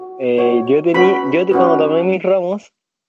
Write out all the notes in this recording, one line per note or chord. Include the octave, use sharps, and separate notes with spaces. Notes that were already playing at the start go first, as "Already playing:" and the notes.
Already playing: F#4
F#4 C#5
C#4 F#4 B4 B5
C#4 F#4 B4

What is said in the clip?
eh, yo tenía, yo cuando tomé mis ramos,